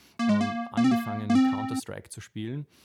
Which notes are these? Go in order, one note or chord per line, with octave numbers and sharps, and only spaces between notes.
A#3
G#3
A#3
A#3
C4
A#3
A#3
C4